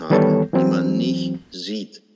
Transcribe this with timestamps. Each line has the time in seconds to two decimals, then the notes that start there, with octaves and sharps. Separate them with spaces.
0.10 D#3 E3 G3 B3 A4 C#5
0.53 E3 F#3 C4